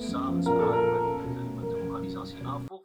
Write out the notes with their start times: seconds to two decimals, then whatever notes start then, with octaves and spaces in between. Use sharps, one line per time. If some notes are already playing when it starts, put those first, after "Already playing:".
Already playing: A3 B3
0.08 F#2
0.28 F3
0.46 A#2 A#4
0.60 A4
0.66 A#2
0.73 A#4
0.86 A#3
1.05 C#4
1.24 B2
1.43 A3
1.63 F#2 A#4
1.82 F#2
2.02 F#3
2.20 C#4
2.41 B2